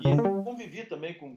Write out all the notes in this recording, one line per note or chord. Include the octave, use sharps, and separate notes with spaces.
C#3
D3
A#3
G3